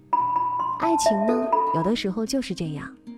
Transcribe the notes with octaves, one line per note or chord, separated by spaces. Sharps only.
B5
B5
C6
A5
E5
A4
B5